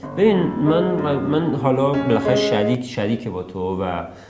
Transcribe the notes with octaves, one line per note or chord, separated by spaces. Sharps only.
G1
F2
G#3
F#2
C3
C3
C#4
G#3